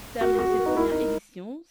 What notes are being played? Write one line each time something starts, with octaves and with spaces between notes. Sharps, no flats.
F#4 A#4
F#4 A#4
G#4
A#4
D#4 B4
E4 A#4
D#4